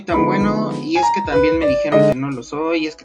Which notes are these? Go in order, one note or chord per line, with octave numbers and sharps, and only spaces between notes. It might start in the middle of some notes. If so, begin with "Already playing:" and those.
D3 F3 G#3 B3 D#4 B5
G#5
A#5
B4
D5
D3 G#3 D#4 D#5